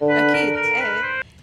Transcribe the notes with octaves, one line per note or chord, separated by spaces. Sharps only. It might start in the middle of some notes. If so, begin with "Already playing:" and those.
Already playing: D3
B4
A#4
A#4
B4
C5